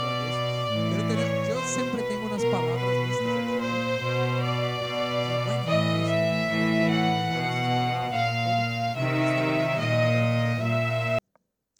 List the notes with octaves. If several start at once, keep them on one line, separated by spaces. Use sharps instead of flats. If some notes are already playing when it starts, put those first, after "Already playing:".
Already playing: B2 D5
A2 E3
C#5
B2 C5
B4
B2 A#4
B4
A#2
C5
B2
D5
B2
A2 E3 D#5
E5
A2 E3
F#5
B2
A#2 F5
C3 D#3 E5
A#2 D#5
A#2 E5